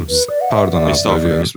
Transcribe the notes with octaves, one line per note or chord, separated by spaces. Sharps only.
B4
D5
F#5
E5
D5